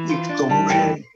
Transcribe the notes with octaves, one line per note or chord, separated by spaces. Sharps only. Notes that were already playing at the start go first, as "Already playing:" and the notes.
Already playing: E3
F4
D4
G3 A5
E3 G5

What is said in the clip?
i k tomu, že